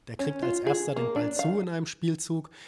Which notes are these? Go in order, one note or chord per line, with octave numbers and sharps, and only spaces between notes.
C#4
F4
G#4
A#3
D4
F5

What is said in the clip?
Der kriegt als erster den Ball zu in einem Spielzug